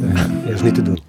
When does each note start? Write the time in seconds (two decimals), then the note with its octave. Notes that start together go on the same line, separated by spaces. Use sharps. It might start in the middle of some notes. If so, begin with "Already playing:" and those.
Already playing: C3 F3 A3 C4
0.29 E4
0.43 F4
0.59 A2 F3 C4 F4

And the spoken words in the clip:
Ja, Dat is niet te doen.